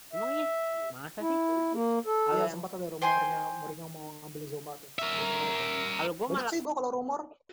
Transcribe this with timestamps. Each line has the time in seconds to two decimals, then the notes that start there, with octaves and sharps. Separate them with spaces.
0.13 E5
1.21 E4
1.73 A#3
2.06 A4
3.02 C5 G5 G#5 C6
4.99 A#4 E5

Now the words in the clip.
Emang iya? Iya. Masa sih? Ya. Kalau Iya, yang- sempat ada rumornya Mourinho mau ngambil Zoma tuh. Gue denger tuh. kalau gue malah sih gue kalau rumor.